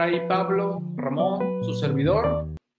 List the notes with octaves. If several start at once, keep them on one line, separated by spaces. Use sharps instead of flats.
F3 B4
F3
F3
D3
B3
F#3 D5
F#3 B4
A#2
D3
D#2
D#2 D5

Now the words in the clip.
ahí Pablo, Ramón, su servidor,